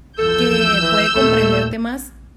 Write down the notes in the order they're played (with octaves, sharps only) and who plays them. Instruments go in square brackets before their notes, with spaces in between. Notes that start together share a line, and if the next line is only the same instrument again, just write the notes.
[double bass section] E2 F3 [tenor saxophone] A4 [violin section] E6 G6
[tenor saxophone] E3
[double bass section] D#2 A#2 [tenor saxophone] A3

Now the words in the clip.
que puede comprenderte más